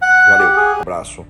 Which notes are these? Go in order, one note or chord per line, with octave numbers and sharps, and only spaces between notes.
F#5
G4
G#4